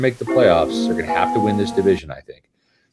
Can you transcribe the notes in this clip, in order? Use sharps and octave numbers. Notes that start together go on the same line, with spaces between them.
C4 E4 G4 C5 E5
A#3
B3 C5 E5 G#5 C6
A#3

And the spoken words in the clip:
make the playoffs, they're going to have to win this division, I think.